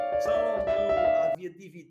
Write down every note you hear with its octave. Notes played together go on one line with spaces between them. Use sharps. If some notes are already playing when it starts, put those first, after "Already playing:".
Already playing: C#5 D5 F5
D5
D5
E5
D5
E5
D5
E5
F5
E5